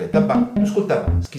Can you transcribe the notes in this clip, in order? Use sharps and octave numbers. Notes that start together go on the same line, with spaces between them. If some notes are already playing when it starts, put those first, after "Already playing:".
G#3
B3
G#3
F2